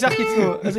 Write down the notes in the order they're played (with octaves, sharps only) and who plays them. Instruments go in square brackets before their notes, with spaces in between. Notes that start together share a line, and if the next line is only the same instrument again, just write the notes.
[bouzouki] A4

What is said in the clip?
sag jetzt nur, also